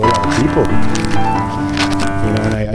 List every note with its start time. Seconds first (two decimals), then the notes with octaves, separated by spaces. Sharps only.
0.03 F2 B5
0.25 D3
0.47 F2
0.69 A2
0.91 E3
1.13 A2 G5
1.25 A5
1.35 G2 B5
1.57 D3
1.79 G2
2.01 G2
2.23 E3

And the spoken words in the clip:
a lot of people, really. You know, and I,